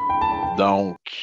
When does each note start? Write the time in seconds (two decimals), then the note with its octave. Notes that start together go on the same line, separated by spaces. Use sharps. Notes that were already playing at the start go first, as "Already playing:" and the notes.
Already playing: B5
0.09 G5
0.21 A5
0.32 A5
0.43 G5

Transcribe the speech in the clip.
Donc,